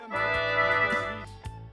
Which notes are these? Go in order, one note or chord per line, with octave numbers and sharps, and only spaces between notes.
D4 E4 G#4 B4 D5 E5